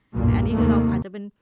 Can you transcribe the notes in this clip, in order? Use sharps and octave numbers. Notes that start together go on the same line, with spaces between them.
B1 E2 G2 A#2 A#3
D#2 G#2 C3 D#3 A3 A#3